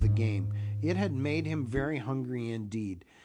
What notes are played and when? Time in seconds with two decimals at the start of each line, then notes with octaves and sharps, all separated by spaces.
0.01 G#2
1.76 D#4